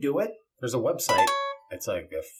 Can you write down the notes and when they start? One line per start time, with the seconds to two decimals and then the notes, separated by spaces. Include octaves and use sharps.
1.09 B5
1.18 A5
1.27 C#5